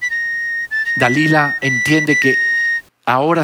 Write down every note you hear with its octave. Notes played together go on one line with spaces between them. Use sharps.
B6
A#6
A6
A#6
B6
A#6
B6
B6
A#6